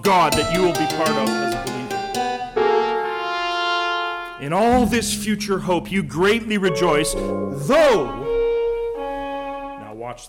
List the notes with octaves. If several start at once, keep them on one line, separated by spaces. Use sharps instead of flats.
A3
E5
D#4
G4
D#3
A3
F4
C3
G#3
G4
B3
A#3 F#4 G#4 A4
F4
F#1 G#3
F3 F#3 A4 C#5 C#6
G2 F4 G4 G#4 C5
C#4
A#4
C#4